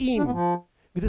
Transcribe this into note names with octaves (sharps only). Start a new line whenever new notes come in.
D4
B3
F3